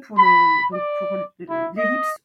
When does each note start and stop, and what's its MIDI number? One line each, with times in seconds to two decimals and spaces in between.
0.16 0.62 83
0.72 1.22 74
1.48 1.66 64
1.77 2.09 75